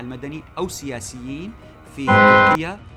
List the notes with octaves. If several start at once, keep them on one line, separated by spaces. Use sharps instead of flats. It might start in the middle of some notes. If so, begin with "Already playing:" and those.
G#2 C4 B4 C6